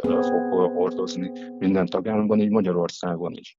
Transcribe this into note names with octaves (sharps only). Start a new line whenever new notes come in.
B3 C4 G#4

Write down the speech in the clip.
fog hordozni működni minden tagállamban, így Magyarországon is.